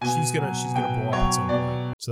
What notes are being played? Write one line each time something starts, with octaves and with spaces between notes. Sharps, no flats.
B2 G#5
F#3
B2 G5
F#3 C#5
B2 D5